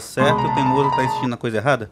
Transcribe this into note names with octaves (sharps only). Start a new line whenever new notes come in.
C2 B2 G#3 C6
B5
A#5
A5
A#5
A5
A#5
B5
A#5
A5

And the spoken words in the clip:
certa e o teimoso está insistindo na coisa errada?